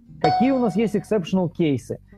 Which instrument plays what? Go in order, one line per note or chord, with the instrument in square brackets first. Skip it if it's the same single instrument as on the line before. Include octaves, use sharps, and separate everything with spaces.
[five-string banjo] F#5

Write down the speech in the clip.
какие у нас есть exceptional кейсы,